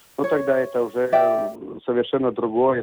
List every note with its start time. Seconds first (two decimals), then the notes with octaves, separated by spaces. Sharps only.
0.24 C#5
1.12 G4 D5 E5 G5